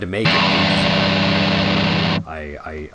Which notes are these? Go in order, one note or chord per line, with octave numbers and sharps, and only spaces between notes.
E2 G2